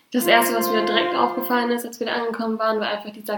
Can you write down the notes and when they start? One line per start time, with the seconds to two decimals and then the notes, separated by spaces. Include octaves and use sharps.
0.22 F4 C5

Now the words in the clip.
Das erste, was mir direkt aufgefallen ist, als wir da angekommen waren, war einfach dieser